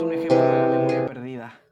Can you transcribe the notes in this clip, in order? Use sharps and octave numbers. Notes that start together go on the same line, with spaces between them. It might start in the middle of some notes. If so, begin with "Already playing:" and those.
Already playing: E3 A3
C3 E3 G#3
G#4